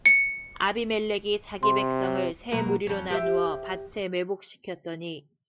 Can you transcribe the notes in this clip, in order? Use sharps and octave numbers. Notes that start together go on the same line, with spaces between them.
C#7
C3 C6
B2 F#3 A#3
F2 C#4
G4 C5 E5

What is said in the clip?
아비멜렉이 자기 백성을 세 무리로 나누어 밭에 매복시켰더니